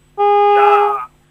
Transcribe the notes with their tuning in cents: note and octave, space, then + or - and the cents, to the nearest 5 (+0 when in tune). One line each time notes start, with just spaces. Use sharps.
G#4 -25